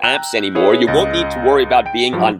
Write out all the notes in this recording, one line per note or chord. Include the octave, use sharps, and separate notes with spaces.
G5 A#5 E6 F#6 G6
E4 G#4 B4 C#5
C#2 D#5 A6 A#6
G5 D7
G2 F3 F#3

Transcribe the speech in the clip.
apps anymore. You won't need to worry about being on